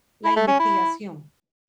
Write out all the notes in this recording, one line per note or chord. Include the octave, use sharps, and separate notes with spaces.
E4
A3
C#4
E4